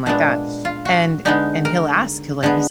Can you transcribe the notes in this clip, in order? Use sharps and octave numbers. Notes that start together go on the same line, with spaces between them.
A#2 G#3 B3 D4
F4
F#4
D3 G#3 B3 D#4
A#4
D3 G#3 B3